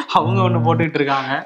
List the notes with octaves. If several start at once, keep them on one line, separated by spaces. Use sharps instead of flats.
A#2